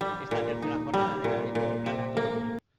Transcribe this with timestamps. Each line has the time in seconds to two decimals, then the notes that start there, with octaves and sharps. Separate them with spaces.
0.01 G3
0.31 A#2
0.62 D#4
0.94 G3
1.24 A#2
1.55 A#2
1.86 C3
2.17 A#3